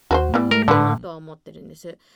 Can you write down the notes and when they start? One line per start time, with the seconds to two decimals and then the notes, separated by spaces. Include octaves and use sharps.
0.11 D#2 F#4 B4 C5
0.34 E3 G3 B3
0.51 A3 A#4
0.68 A2 D3 D4 B4